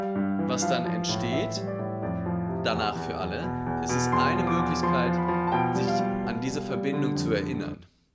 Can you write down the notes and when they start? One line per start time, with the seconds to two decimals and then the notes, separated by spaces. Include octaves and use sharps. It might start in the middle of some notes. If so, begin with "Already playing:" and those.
Already playing: G3 F5
0.15 G2
0.39 E3
0.62 F3 F5
0.85 F3
1.09 A2
1.32 E3 E5
1.56 G3
1.67 D5
1.79 A2
2.02 F2 D5
2.26 F3
2.48 C3
2.73 E2
2.95 E2
3.20 E2
3.42 B2
3.66 E2
3.89 B2
4.12 E2 C6
4.35 F3
4.47 D6
4.59 E2
4.83 F3 C6
5.06 F3
5.17 B5
5.28 F3
5.47 A5
5.52 B2 G5
5.75 G3
5.87 F5
5.99 G3
6.23 B2
6.46 G3
6.69 G3
6.93 D3
7.15 F2
7.39 D3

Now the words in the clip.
was dann entsteht, danach für alle, es ist eine Möglichkeit, sich an diese Verbindung zu erinnern